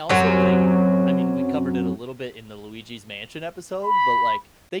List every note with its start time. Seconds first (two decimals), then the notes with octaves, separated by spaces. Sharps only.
0.09 F#2 C3 F#3
3.83 B5